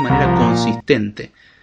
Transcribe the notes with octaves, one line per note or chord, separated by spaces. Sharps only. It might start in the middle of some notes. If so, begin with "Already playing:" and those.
Already playing: A#5
C2
F3
A#2